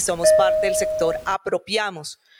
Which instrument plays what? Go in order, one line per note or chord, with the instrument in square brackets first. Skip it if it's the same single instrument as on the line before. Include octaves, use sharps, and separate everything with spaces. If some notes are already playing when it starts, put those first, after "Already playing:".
[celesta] D#5